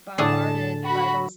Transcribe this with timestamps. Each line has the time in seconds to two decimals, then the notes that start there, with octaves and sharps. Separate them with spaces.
0.18 A2 D3 G#4 A5
0.84 F#4 B5